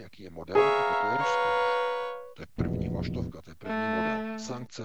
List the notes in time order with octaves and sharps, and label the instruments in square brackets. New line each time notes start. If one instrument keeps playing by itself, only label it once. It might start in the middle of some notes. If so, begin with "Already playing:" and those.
[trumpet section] B3 F5 A#5 [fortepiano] G#4 [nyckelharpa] C#5 E5
[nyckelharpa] B4 C#5
[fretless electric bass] F1 A#1 E2 B2
[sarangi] A3